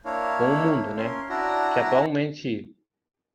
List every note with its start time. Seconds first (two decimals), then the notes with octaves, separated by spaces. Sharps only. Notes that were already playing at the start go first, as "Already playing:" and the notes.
0.05 A#3 D4 E4 C#5 F5
0.98 C#4 A#4 C6
1.29 D4 E4 F#4 D5 A#5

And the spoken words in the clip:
com o mundo, né? Porque atualmente